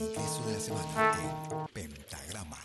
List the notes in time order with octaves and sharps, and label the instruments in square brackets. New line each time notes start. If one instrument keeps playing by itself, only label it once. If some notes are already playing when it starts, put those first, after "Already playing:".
Already playing: [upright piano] A3
D#3
A3
D#3
[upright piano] D#3 [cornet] A3
[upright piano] D#3
D#3